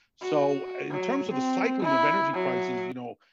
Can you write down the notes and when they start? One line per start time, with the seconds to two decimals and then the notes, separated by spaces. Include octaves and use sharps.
0.22 F#4
0.91 F#3
1.32 C4
1.83 E4
2.34 F#3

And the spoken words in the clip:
So in terms of the cycling of energy prices you know